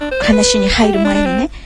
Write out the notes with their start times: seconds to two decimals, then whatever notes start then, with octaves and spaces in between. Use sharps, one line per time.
0.01 D4
0.12 C5
0.22 D5
0.33 B4
0.84 G4
0.94 E4
1.05 D4
1.15 D4
1.26 C4